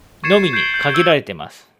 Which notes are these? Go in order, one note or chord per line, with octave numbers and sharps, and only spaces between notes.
C#6 G#6 A6 C7 C#7 E7
G6 G#6 C7 D7 F#7 G7
G6 F#7
E6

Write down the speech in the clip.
のみに限られてます。